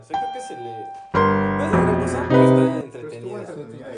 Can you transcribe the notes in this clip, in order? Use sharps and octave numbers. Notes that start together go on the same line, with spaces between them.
G5
G1 A#4 C6
A#1 F2 B2
C3 D#4 B4